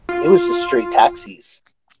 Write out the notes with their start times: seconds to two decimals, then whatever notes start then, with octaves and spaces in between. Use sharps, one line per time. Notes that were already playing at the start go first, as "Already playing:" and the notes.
0.09 F4